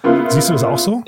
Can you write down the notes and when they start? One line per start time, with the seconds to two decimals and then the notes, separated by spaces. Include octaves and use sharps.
0.04 C#3 A#3 B3 E4 F4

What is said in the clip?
Siehst du das auch so?